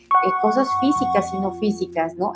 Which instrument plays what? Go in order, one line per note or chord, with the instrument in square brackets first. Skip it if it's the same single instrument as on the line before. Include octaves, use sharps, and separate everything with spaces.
[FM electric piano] F#5 C#6